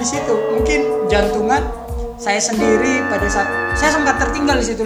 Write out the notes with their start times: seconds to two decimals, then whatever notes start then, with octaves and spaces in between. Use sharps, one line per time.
0.14 D3 C#4
2.58 F#2 C#4 D4 F4 A5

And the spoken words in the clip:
di situ mungkin jantungan saya sendiri pada saat saya sempat tertinggal di situ.